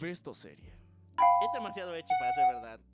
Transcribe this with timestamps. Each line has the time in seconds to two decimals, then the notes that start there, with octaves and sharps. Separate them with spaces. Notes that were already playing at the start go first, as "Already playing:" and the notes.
1.18 F5 G5 B5
2.10 F#5